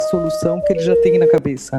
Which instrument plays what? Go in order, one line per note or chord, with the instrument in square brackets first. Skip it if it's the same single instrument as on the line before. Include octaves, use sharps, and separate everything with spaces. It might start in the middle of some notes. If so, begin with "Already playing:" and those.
Already playing: [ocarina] D#5
D5
B4
A#4